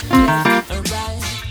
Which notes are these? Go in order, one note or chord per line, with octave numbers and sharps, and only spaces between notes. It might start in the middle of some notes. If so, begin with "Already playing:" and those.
C4 F4
D#3
G3 A#3 F4